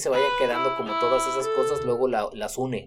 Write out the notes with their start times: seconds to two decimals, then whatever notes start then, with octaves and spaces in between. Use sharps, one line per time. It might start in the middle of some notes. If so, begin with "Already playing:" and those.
0.12 B4
0.54 E4
0.86 E4
1.42 A4